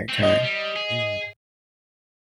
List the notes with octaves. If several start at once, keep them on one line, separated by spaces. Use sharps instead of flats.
A3 C4
F3 D#5
G3
G#4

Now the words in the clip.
ใช่อืม